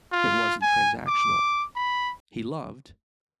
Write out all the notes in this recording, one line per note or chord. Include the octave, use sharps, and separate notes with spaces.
F4
G#5
D6
B5